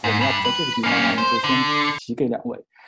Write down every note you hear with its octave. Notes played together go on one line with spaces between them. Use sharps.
G#2
G2
B4
A#3 C#4
C5
D3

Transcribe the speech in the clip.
我们要不在这个地方就先提给两位。